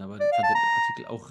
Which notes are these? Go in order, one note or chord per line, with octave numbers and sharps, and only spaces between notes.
D5
F5
A5
A#5